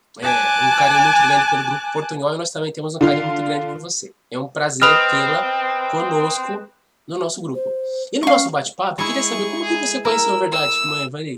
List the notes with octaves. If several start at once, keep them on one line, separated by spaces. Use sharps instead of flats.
G#5 A5 D6 F#6
D3 F4 F5
C4 B4 D#5 F6 F7
C5
C#4 F5 C#6
G#3 E4 G#4 C#6
G#4
E4 A#4 E6
E6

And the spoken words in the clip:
é, um carinho muito grande pelo Grupo Portunhol e nós também temos um carinho muito grande por você. É um prazer tê-la conosco no nosso grupo. E no nosso bate-papo, eu queria saber como que você conheceu a verdade, mãe Vani?